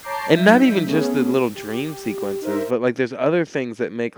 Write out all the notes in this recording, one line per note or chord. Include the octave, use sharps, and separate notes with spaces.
C#5 A5 A#5 D6 G6 C7
F#3 D#4 E5 G6 B6
A3 B3 C#4 G#4
G4
D#4 A#4 C5 E5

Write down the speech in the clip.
and not even just the little dream sequences, but like there's other things that make